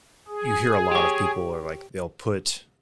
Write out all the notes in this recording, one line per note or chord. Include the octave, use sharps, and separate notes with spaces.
G#4
G4 C#5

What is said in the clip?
you hear a lot of people are like they'll put